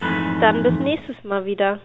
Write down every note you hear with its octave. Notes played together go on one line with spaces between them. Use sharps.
F2 G#2 E3 A3 B4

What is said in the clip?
Dann bis nächstes Mal wieder.